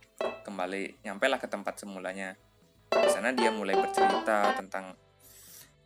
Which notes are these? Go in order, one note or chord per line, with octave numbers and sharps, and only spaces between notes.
E5
E5
D5
A4
G4
G4
E4
C4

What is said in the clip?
kembali nyampe lah ke tempat semulanya. Di sana dia mulai bercerita tentang